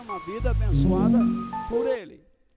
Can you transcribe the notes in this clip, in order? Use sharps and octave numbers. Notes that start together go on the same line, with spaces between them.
C#6
G#1
C#3
F#3
A#3
D#6
A5
A#4